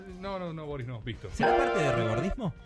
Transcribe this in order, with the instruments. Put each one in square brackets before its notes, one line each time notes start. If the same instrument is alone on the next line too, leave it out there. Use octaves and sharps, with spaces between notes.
[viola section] F4 D5 E5 [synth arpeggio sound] A#4 G5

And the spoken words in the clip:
No, no, no, Boris, no, visto. ¿Será parte de rebordismo?